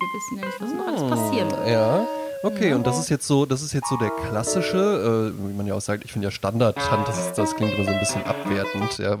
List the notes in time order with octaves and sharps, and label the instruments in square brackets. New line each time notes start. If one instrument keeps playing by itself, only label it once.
[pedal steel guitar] C6
B4 C5
G#4
[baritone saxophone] D#4 [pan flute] E5
[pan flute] C#5
[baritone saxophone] B3
[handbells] G#5 A#5 B5 C#6 D6
E4 A#4 E5
D#4 F#4 A4 D5 E5
A#4
[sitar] C#3
F2
D#4
C5
E5
B2
C#3
G2
B4
G4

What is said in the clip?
Wir wissen ja nicht, was noch alles passieren wird. Ja. Okay, ja. und das ist jetzt so, das ist jetzt so der klassische, äh, wie man ja auch sagt, ich finde ja Standard, das, das klingt immer so ein bisschen abwertend, ja,